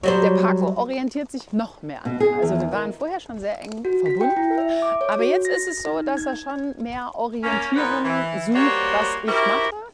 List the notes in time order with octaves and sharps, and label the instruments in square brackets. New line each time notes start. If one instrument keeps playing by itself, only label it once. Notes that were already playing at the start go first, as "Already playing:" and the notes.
[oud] F#3 G3 C5
[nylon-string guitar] B2
G#4
E2
D#3
[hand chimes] F#4
B6
G5
E4
E5
D6
C#5
F#4
A#6
D#4
G#6
[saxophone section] A#3 C#4
E2 A#2 F3 B3 D#4 B4
E3
G3 A#3 F#4 C5 C#5
E4 F#4 G4 A#4 C5 E5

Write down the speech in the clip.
der Paco orientiert sich noch mehr an mir. Also wir waren vorher schon sehr eng verbunden, aber jetzt ist es so, dass er schon mehr Orientierung sucht, was ich mache,